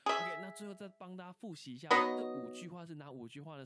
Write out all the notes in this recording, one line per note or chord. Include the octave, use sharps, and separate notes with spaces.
G#4 E5
F#3 B3 D#4 D#5